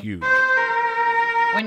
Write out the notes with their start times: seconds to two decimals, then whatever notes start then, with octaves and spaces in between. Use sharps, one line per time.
0.22 C5
0.57 A#4